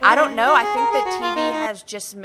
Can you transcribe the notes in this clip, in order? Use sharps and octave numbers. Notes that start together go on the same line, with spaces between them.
C4
D#4
C#4
F#4
G#4
A#4
G#4
F#4
F4
D#4
D#4